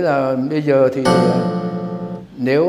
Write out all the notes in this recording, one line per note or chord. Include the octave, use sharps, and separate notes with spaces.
B1 A2 F3 D4 C5 F#5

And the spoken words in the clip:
là bây giờ thì nếu